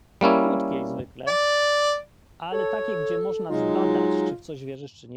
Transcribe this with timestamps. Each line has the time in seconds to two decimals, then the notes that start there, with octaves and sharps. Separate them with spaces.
0.21 G3 A#3 C#4 E4
1.28 D5
2.52 A4 C#5
3.50 F#3 G#3 D#4 F4